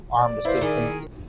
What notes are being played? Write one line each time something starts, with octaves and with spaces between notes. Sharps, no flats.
D5
E4 B4 C5 F5
D#3 G#4